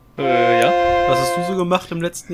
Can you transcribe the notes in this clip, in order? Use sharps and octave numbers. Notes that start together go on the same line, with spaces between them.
F4 C5